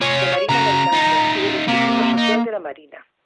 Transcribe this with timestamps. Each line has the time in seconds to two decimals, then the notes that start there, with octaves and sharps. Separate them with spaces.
0.02 F4 C#5 G#5
0.49 C#3 F#4 A#5
0.92 D#4 F4
1.68 C3 A#3
2.18 D#4